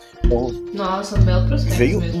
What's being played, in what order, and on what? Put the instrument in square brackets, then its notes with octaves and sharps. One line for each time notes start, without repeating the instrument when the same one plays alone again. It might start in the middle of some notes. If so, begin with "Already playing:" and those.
[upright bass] F4
A1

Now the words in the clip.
Então, Nossa, um belo prospecto. Veio mesmo.